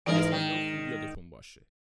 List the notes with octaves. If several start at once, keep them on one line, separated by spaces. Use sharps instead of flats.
G#2 E3 A#4 D5 D#5 D7
D#3